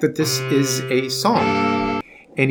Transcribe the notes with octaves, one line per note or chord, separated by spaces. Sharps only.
C3
G2 A#3 A4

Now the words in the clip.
that this is a psalm. And